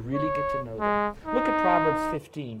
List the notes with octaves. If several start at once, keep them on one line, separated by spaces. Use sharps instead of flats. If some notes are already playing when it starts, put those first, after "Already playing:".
C#5
G#3
D#4